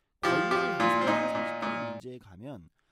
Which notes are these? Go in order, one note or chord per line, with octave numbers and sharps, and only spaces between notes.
F3 G4
F3 G4
A#2 F4
C4
A#2 D#4
A#2
A#2